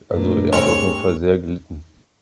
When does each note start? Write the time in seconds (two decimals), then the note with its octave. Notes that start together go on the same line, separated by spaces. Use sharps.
0.11 F#2 A#2 A3 D4 A#4 B4
0.53 G2 G3 G#3 C4 G#4 A#4 C#5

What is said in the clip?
Also er hat auf jeden Fall sehr gelitten.